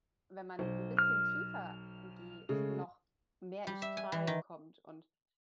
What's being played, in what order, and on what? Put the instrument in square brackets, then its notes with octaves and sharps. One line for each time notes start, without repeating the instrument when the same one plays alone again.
[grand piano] B1 C5
[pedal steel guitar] F6
[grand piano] C#3 G#3 A3
[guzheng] G3
E5
G#5
E3
D#3